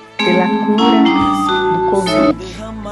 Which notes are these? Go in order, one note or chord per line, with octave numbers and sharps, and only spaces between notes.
G#3 A3 C4 G#4
C#4 E4 F#5 A#5
G3 D4 D6 D#6
F#4 A5
G#3 D#4 A4 C#5 E5 E6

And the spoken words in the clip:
pela cura do Covid,